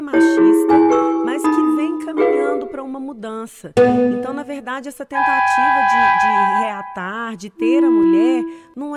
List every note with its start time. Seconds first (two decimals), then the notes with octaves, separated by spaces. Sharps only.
0.13 E4 G4 C#5
0.37 E4 F#4 G#4
0.68 E4 G#4 G#5
0.89 G4 B4 C#6 E6
1.44 D#4 B5 D#6
2.17 F4 G4 G#4 B4 F5
3.77 B3
5.14 G5 G#5 B5
7.58 E4